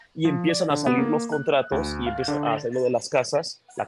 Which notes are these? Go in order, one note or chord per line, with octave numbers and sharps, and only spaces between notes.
F3
D5
D3
B3
A#3
F#6
D2
F5
D3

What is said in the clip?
y empiezan a salir los contratos y empiezan a hacer lo de las casas, la